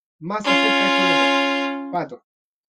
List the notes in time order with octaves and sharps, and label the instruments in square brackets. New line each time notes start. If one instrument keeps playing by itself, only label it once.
[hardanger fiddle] C#4 F4